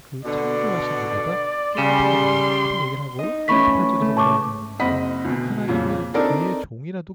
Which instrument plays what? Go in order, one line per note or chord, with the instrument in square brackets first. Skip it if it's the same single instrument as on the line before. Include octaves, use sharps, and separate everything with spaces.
[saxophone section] B2 D3 [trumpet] D5
[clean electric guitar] C#3 [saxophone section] G3 [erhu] C6
[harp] D#4 D#5
[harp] E3 A3 C#4 [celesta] B5 C#6 B6
[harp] A3
[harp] C#3 [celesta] A5 C#6 D6
[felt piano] F#1 C4 D#5 F#5 B5 B6
D2 B2
F2 A#2 C#3
C4 D4 D#4 A4 A#4 D5